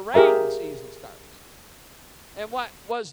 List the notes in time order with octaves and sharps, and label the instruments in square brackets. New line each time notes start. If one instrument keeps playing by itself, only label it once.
[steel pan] G4 G#4 A#4 E5 A#5